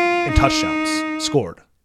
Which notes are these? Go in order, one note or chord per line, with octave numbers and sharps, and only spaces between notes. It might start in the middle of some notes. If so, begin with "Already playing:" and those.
Already playing: F4
D#4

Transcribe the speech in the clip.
in touchdowns scored